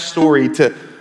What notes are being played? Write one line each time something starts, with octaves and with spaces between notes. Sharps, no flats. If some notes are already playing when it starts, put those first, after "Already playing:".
D#4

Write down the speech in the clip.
story to,